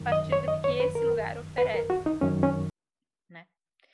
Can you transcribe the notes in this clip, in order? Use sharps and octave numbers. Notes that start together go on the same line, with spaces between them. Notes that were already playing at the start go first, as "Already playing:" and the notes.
Already playing: F#2 D#3
D#5
C#5
D#5
C#5
B4
A#4
B4
A#4
F#4
D#4
F#2 D#3 C#4
C#4